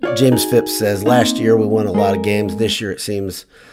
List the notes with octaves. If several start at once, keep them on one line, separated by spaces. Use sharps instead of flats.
F4 C#5 D5
D#4 F#4 G#4
A#3 C4 D#4
G#3 A4 A#4